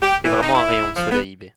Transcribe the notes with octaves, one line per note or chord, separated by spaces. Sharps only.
G4
E3
D#4
E4
F3
B3